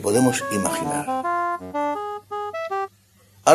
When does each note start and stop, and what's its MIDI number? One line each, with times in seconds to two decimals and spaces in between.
0.16 0.35 79
0.41 0.63 73
0.64 0.82 64
0.83 1.01 50
1.07 1.20 60
1.24 1.55 65
1.60 1.70 42
1.74 1.94 62
1.95 2.17 68
2.31 2.49 68
2.54 2.67 76
2.71 2.84 67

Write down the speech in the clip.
podemos imaginar. Ha